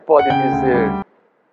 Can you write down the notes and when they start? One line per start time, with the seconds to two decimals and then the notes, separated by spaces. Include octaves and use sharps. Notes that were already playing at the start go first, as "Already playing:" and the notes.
0.19 F#5
0.30 C#3 G5
0.52 D2
0.74 G3